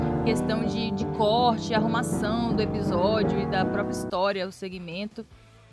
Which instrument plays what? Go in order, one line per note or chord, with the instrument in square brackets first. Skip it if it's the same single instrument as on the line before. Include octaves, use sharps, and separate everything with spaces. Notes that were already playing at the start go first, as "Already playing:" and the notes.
Already playing: [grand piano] F1 D#2 D3 F3 A#3
E2 B2 G3 B3 D#4
G2 D3 G3
D#2 D3 G3
G2 E3 G#3
F#2 C#3 E3 A3 D4
C2 A#2 F#3
F#1 F#2 D#3 G#3
A1 G#2 E3 G3
D#2 C#3 F#3 A#3 C#4
A2 F#3 B3 D#4 F#4